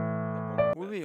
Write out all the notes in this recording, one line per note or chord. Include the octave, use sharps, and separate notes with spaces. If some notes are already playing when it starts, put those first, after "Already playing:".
Already playing: A2 E3
D5